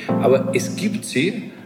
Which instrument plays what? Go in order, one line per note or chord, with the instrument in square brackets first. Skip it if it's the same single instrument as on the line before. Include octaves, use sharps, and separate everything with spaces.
[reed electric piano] A#2 F3 G3 A3 C4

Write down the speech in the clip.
Aber es gibt sie.